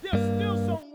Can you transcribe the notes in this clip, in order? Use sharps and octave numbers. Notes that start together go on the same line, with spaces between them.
G2 A#3